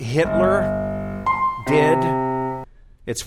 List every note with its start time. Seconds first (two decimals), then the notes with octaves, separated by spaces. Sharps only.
0.24 G1
1.26 C6
1.67 C3